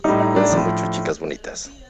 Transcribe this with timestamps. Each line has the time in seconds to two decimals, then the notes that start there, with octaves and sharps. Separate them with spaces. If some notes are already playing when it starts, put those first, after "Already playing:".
0.04 A2 G3 D#4
0.20 D#4
0.36 D4
0.52 A2 F3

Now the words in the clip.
Cuídense mucho, chicas bonitas.